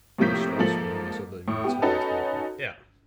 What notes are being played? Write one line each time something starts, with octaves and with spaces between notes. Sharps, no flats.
A2 C3 F3 A#3 G6 B6
G#2 F3 A#3 A4 F#7
A2
B3 G4
C#4 D#4 F#4 A4 B4 A5